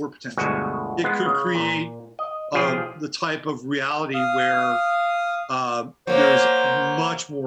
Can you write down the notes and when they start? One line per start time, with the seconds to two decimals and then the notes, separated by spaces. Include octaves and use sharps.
0.37 G1 D2 B2 G#3 F#4 G#5
1.04 G#3 B3 F4
1.26 C#3
1.55 A#2
2.19 D#5
2.54 B1 F3 F4 G4 G#4
4.14 F5 D#6
6.07 F#3 A#3 C5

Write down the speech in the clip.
word potential. It could create um, the type of reality where uh, there's much more